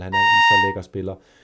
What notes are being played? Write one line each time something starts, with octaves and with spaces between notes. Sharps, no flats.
A#5